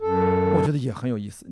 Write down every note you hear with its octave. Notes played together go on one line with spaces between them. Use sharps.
F#2 A4
D#3